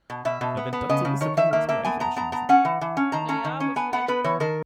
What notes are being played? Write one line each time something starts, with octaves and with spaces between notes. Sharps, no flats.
B2
B2 E5
B2
B3
B3
C#3 D#5
C#3
D#3 C#5
D#3 E5
A#3 E5
A#3 E5
B3 G#5
B3 A#5
B3 A#5
B3 A#5
C#4 F#5
E3
E3
C#4
D#3 A#5
C#4 A#5
D#3
C#4
B3 G#5
B3 F#5
B3 B4
E3 C#5
D#3 A#4